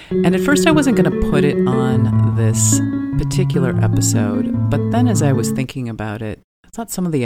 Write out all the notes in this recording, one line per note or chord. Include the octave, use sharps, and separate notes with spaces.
F#3
F#3
F#3
D#3
F#3
A3
F#3
F#3
A3
A2
A2
A2
A2
C#4
C#4
C#3
C#3
F3
A2
C#4
A#3
C4
A2
A3
A2
C#3
A3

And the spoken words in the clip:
And at first, I wasn't going to put it on this particular episode, but then as I was thinking about it, I thought some of the